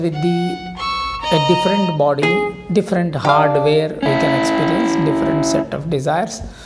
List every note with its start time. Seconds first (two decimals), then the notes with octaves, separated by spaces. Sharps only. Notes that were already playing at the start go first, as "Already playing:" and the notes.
0.13 F#5
0.77 C#6 E6
1.21 D#5 A#5
2.23 G#4
3.25 D4 G4 F5
4.03 C#4 E4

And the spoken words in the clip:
with the a different body, different hardware, we can experience different set of desires.